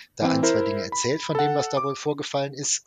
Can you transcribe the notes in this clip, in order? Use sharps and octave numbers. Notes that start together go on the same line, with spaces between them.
E3 C4
E4 A#4 C5
B5
A4 F#5
D6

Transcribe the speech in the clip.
da ein, zwei Dinge erzählt von dem, was da wohl vorgefallen ist.